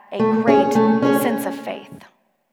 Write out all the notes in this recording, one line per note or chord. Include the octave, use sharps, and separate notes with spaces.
A3
C#4 G#4 C#5
A3
C#4 G#4 C#5